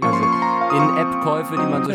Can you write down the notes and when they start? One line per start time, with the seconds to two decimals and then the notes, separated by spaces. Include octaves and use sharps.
0.02 F3 A#3 C#4 F4 C#6
0.13 C6
0.23 C#6
0.32 C6
0.42 A#5
0.61 F5
0.70 D#6
0.80 F3 C4 F4 C#6
1.57 F#3 C4 D#4 D#6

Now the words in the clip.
man sie, In-App-Käufe, die man so